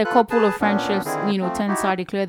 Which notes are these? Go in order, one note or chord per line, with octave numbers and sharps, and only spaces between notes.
F4 A4 B4 F#6
G#4 B4 A5
A#2 B3 C#4 D4
D3 D#3 C4 E4 G#4
F3 A3 C4
D#4 E4 F#4 G4